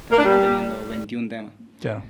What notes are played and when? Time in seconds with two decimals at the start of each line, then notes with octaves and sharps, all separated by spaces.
0.12 A#3
0.18 D4
0.25 G3